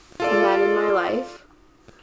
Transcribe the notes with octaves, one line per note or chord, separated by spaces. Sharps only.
F4 A4 D5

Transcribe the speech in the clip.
men in my life